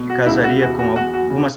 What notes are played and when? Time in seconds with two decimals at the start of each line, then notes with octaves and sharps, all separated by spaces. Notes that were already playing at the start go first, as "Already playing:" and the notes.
Already playing: B2
0.10 F#4
0.26 C#2 E4
0.44 F#4
0.61 E2 F#4
0.79 F#4
0.96 E2 F#4
1.14 F#4
1.30 C#3